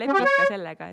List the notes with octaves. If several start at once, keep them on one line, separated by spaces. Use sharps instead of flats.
C#4
G4
B3
C#5